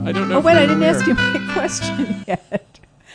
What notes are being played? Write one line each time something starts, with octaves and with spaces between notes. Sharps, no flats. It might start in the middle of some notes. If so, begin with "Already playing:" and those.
Already playing: A2 G3 C4
G4
A4
A2 G3 C4 B4
A4
C5
A2 G3 C4 B4
D4
A2 G3 C4 E4